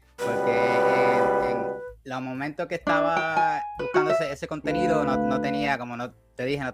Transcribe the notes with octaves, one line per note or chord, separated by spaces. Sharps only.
C#2 B2 G3 B4
D4
G5
G#5
B4
F#4
E5
D2 A3 B4 F5